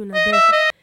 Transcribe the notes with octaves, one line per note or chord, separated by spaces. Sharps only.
D#5
E5
D#5